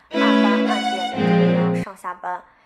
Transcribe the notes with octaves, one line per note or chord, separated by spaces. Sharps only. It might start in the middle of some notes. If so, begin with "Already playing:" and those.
A3 C#4 E4 B4
F#5
A#2 F3 G#3 C4